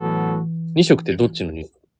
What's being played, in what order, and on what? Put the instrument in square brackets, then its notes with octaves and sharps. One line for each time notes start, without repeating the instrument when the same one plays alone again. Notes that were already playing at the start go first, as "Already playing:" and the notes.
Already playing: [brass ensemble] A2 F#3 B3 F#4 A4 [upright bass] E3